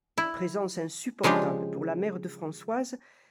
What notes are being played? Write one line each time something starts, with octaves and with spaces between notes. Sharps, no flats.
E4
C#3 F3 G#3 D4 G4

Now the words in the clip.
Présence insupportable pour la mère de Françoise,